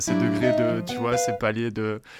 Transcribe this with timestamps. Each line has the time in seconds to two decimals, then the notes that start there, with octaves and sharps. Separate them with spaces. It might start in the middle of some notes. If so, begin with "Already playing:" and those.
0.08 F#3 G3 A#3 D4 E4
0.42 D#4 D#5 E5
0.69 F3
0.89 B3 F#5
1.12 B4 F5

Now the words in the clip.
ces degrés de tu vois, ces paliers de